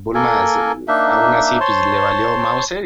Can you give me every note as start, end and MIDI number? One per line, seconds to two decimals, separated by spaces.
0.14 0.72 58
0.14 0.72 69
0.14 0.72 70
0.14 0.72 80
0.88 1.59 58
0.88 1.59 62
0.88 1.59 63
0.88 1.59 76
1.60 2.64 72
1.60 2.64 73
1.60 2.64 81
1.60 2.64 84